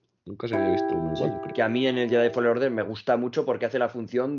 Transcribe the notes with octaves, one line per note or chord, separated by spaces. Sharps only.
E4 G4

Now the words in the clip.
Nunca se había visto uno igual, Sí, yo creo. que a mí en el Jedi Fallen Order me gusta mucho porque hace la función